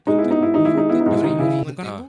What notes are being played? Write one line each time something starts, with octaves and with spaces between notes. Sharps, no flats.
G#3 D#4
B3 E4
D#4
G#2 E4
D#3 D#4
E4
G#3 D#4
B3 E4
D#4
G#2
E4
D#3 D#4
C#3 E4